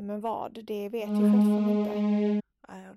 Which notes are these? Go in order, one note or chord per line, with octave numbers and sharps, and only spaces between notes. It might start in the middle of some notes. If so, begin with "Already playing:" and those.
G#3